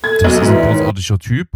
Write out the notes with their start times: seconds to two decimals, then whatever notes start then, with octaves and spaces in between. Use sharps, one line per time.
0.04 A4 G#6
0.24 B1 D#5
0.42 G#2 E3 F#4
0.56 D5
0.73 D#3 C#5